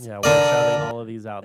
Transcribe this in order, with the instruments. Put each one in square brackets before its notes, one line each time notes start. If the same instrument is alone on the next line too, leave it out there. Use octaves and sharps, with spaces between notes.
[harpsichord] D3 A#4 D5